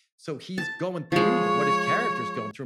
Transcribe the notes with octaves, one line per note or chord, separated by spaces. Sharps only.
A5
F3 G#3 C#5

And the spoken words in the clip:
so he's going through the, what his character's going through.